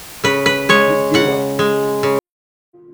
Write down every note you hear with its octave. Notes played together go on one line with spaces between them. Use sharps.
C#3 B4
B4
G#3 C#5
C#3 F#5
G#3
C#3